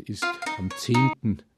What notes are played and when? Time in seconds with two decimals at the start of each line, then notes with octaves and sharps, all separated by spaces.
0.22 F4 F5
0.42 F5
0.46 D#4 D#5
0.70 C#5
0.94 D#4